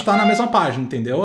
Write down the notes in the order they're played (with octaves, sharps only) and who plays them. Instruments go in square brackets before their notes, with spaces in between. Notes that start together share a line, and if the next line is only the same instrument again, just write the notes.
[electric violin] F5